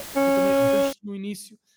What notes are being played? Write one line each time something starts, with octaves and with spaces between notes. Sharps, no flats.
C#4